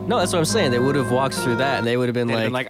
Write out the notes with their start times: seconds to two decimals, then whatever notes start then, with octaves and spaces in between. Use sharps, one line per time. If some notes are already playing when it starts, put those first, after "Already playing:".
Already playing: G#1 F#3
0.21 G#1
0.49 G#2 C5
0.79 F#3
1.07 G#1
1.31 C5
1.36 F3 A#4